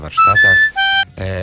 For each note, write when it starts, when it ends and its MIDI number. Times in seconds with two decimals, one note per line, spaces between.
0.17 0.32 88
0.35 0.65 93
0.76 1.01 79